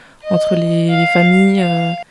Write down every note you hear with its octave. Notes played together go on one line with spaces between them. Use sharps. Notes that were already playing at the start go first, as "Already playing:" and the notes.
D#5
F5
F5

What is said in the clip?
entre les, les familles. euh,